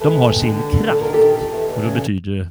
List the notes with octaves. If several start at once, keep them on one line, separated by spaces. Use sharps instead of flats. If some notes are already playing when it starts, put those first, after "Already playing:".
Already playing: E3 G4 A4
G#3
D#2
D3
G3
D3
G#2 A4
D#3 A#4
G4 A4
D#3
D#3
E2
E2
C#3